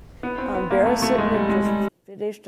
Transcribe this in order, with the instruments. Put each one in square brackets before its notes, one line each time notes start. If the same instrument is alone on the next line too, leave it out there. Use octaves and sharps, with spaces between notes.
[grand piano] B3
C4
B3
A#3
A3
A3
G#3
G3
G#3
G3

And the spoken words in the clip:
Um, baricitinib just finished